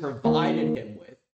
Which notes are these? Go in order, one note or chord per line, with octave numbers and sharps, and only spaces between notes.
D#3 A#3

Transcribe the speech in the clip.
provided him with.